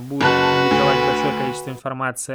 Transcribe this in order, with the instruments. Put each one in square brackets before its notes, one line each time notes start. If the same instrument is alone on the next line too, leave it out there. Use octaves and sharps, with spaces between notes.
[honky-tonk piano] F#1 A5 F#6 [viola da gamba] F#4 B4
[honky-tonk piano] D2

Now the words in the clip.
будут публиковать большое количество информации